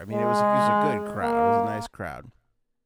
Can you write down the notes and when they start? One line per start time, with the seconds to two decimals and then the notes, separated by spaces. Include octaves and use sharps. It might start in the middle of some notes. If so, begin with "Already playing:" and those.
0.12 G#3
1.22 A#3